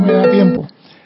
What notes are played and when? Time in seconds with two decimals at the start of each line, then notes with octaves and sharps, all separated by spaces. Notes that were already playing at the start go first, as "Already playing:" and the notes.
Already playing: F#3 B3
0.09 A4
0.24 B4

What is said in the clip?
me da tiempo.